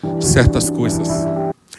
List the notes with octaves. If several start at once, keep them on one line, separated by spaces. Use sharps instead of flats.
G2 E3 G4
F#4
D4
D4
G2 E3 D4
E4
G4